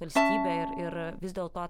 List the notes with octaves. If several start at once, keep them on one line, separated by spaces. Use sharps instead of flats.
C#4 E5 A5